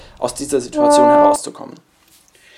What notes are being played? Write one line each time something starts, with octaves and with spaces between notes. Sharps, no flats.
D4